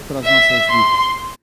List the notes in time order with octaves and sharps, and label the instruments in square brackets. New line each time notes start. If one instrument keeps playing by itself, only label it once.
[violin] E5
C6